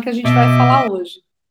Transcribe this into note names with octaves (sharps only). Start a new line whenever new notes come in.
B2 D#5 E5 D6